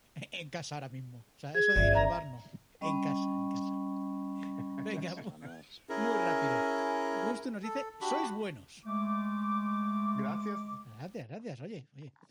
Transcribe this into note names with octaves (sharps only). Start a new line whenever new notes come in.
G#4 G#6
G1 C#4 D5 E5
A#5
G3 C#4 D#5 B5 C#6
C#4 E4 G#4 A#4
A4
D4 F#4 G4 B5
G#3 A3 D6